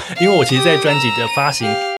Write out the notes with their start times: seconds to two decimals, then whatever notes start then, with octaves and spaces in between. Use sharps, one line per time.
0.16 F5
0.51 G4 D#6
0.88 A#5 E6
1.30 D#7
1.61 G4 F5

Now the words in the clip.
因为我其实，在专辑的发行。